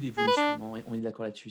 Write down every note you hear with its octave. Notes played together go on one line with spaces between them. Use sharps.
G#4
B4
D4